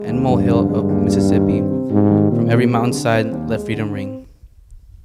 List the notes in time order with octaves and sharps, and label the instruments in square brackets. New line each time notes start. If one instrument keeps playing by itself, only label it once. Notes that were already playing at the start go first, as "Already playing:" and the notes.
Already playing: [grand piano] G#3
D#2
[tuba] G2 [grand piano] F3
[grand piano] D3
[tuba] G2 [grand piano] G#3
[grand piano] D#2
G3
D#3
C4
C3
[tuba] G#2 [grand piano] G3
[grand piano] D#3
[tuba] A#2 [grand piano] C4
[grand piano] C3
G#3
D3
C4
D#2
G#3
D3
C4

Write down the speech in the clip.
and molehill of Mississippi. From every mountainside, let freedom ring.